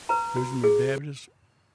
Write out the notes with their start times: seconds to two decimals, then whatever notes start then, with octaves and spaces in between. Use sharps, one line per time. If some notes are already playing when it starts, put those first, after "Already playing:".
0.09 B4 A#5
0.36 F#4
0.64 G#4